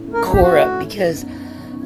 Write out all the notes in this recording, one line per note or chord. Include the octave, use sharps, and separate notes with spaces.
A#4
F#3
G4
F#4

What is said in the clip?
core up because